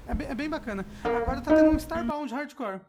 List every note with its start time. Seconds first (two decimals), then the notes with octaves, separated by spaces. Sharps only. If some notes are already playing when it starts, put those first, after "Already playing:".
0.12 G#3
1.05 A#3
1.27 C4
1.49 D#4
1.72 C#4
1.95 A#3